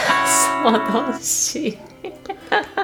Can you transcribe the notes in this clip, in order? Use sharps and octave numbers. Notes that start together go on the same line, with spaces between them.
C#4 E4 F#4 C#5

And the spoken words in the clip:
什么东西？